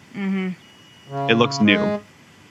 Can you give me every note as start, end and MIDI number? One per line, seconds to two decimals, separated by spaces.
1.08 1.62 49
1.62 1.95 56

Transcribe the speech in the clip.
Mm-hmm. It looks new.